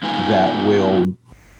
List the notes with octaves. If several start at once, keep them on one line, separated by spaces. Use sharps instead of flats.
G#3 B3 D#4 F4 B4 G#5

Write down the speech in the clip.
that will